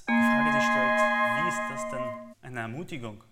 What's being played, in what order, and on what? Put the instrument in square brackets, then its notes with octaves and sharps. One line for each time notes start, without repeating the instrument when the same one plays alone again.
[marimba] A#3 [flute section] D#5 C6 [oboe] G#5